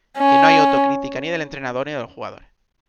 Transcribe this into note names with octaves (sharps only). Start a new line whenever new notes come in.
C#4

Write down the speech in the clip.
que no hay autocrítica ni del entrenador ni de los jugadores.